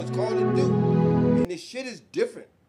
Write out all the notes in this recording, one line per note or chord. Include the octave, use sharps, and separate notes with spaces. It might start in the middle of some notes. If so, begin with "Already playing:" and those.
Already playing: B2 A3 F#4
G#4
F#2 E3 G#3 B3
B4
B2 G#3 B3